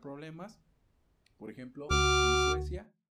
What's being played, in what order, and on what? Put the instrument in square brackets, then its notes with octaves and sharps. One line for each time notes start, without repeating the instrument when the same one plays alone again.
[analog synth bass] D2 [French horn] F#4 [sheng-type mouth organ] D6 F6